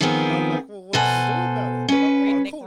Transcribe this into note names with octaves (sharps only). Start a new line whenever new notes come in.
D#3 F3 B3 C4 G#4
B2 A4 C5 F#5 G#5
C#4 B4